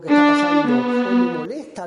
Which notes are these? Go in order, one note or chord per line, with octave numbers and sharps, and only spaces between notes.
D4
B3